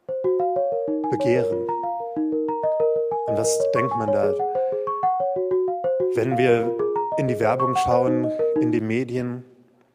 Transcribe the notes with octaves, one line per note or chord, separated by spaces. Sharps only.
C5
F#4
F5
C#5
A#4
D#4
G#5
C#5
A#4
F4
A#5
F5
A#4
D#4
A#4
A#5
D#5
A#4
A#4
G#5
D#5
A#4
C#5
C#6
G#5
C#5
G#4
F#5
C5
G#4
C#6
F#5
C#5
F#4
F#4
F5
C5
F#4
F4
F5
A#4
F4
G#4
A#5
D#5
G#4
C5
C#6
F#5
C5
D#4
D#5
A#4
D#4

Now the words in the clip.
Begehren. Und was denkt man da? Wenn wir in die Werbung schauen, in die Medien,